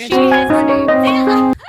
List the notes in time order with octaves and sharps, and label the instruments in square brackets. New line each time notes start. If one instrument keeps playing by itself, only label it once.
[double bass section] C4 [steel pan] F#4
[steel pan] G#5
[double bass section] C#4 [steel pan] D#4
[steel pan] C#5
[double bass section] C4 [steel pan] D#5
[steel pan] C#6
G#4